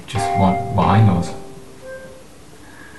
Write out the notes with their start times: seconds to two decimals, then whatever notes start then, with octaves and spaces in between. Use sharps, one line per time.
0.15 C3 F5
0.82 C3
1.82 C5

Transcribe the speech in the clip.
just want what I know.